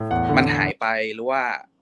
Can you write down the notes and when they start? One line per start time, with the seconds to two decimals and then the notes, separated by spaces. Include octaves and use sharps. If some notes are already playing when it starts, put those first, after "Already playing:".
Already playing: A2
0.11 E2 F#5
0.29 D3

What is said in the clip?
มันหายไปหรือว่า